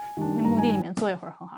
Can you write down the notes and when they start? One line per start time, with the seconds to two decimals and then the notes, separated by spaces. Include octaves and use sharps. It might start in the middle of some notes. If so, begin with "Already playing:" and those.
Already playing: G#5
0.17 D#3 G3 D4
0.44 G2 A#5
0.58 G#5